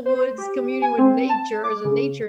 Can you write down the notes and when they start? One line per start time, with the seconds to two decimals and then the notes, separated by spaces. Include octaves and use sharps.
0.06 C5
0.38 G4
0.82 G#5
0.98 C4
1.29 A5
1.64 D6
1.85 C#3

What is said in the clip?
woods communing with nature as a nature